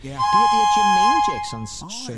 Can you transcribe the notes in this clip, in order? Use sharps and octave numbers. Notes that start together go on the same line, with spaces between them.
G#5 C6